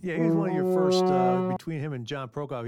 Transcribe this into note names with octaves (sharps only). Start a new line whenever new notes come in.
E3
F#3